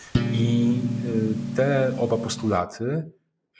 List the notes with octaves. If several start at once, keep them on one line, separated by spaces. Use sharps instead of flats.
A#2 C#3 G3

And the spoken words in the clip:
I y, te oba postulaty